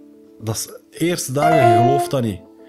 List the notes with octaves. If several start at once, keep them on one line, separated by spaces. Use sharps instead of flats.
F5
E5
F4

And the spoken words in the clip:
dat is eerste dagen, je gelooft dat niet.